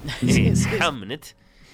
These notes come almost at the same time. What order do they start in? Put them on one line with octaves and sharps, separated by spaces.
B2 E3 G3 F2